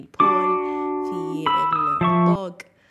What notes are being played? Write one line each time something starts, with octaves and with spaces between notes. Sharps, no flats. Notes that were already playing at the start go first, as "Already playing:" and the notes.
D4 F#4 D6
B5 E6
D#6 E6
F3 E5 C#6